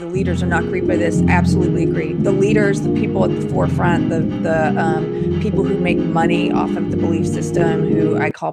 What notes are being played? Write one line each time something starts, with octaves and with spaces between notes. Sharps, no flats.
F2 C3 G3 A#3
F3 A#3 F4 G#4
G2 F3 A#3 D#4 G#4
F2 C3 G3
D#3 A#3 D#4 G#4
F3 C4 F4
C3 D#3 G#3 D4 F4
D#3 G#3 D4
G2 D#3 A#3 F4
D3 G#3 D#4 G#4
F2 C3 D#3
A#2 F3 G#3 C4 D#4
G#2 G3 D4
C3 G3 A#3
F3 A#3 F4 G#4
F2 D#3 G3
F3 C4 F4 G#4
F3 G#3 C4 D#4
F3 G#3 D4 F4 G#4
G#2 G3 D4 F4
G2 F3 A#3
D#3 A#3 F4
D3 G3 A#3 F4 G#4
A#2 F3 G#3 D#4 G#4